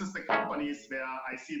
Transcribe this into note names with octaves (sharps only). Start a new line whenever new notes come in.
A2 C#3 G#3 A3 C#4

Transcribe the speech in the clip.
is the companies where i see